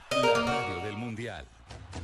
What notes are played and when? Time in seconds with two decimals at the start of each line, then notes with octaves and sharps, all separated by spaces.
0.11 D#5
0.23 A#4
0.35 A#3
0.47 F#4